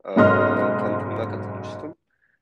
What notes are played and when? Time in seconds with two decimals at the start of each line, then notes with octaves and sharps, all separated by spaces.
0.16 F#1 B1 G#2 D#5 C6 F6